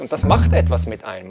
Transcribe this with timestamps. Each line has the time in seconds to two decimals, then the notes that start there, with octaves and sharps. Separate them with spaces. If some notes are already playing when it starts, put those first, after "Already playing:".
0.23 F#2
0.29 A#2
0.35 E2